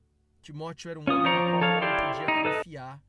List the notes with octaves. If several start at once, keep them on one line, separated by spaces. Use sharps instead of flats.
C#4 F4 D#6
F3 C5 D5 A#5 C#6
A4 C#5 F5
E4 G4 D5 C6
D#4
A4 B4 D#5